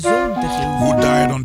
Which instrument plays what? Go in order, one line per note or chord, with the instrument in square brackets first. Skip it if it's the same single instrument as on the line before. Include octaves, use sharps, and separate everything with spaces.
[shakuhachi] F4 [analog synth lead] D5
[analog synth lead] B3 [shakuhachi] G#5
[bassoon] D#4
[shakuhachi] F#4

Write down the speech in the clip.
zoon te geven. who died on